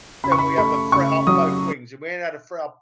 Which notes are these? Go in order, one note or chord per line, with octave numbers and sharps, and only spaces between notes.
C#3 B5
C#6
B5
A3 B5
C#3 C#6
F#3 D#6